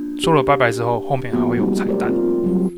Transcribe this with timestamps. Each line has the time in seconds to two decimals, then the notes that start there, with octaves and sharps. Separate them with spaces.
1.32 F3 A#3 B3 F#4 G#4
1.58 G3 A3 B3 C#4 D#4
1.86 G#3 A3 G4 A#4 C5 D5
2.05 C4 F4
2.44 F#3 G3 F#4